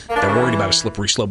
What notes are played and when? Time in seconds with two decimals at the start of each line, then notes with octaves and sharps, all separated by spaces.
0.09 A#3
0.16 D4
0.22 E3
0.28 C#3
0.34 E3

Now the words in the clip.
they're worried about a slippery slope.